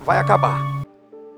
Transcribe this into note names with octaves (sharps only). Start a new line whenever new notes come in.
C#3 D5 C#6